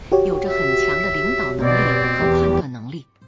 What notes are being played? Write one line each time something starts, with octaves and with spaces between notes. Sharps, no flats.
F#4 G4 C#5
E5
B2 C4 D5
E2 G4